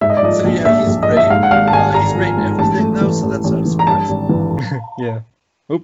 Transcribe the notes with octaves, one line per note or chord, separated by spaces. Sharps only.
G#2 E5
D#5
D5
F3 D#5
A#1
A#1 E5
A#1
D#5
A#1
E5
G#2 F5
F#5
G#1 F5
A5
G#1 G#5
G#1 A#5
F3
G#2
A1 A5
A3
E3
A1
A1
E3
A#5
G2 A5
G#1
E3